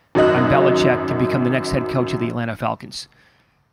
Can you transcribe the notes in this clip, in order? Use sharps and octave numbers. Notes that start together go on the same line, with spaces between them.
G#1 F#2 F#3 D#5 F#6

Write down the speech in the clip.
on Belichick to become the next head coach of the Atlanta Falcons.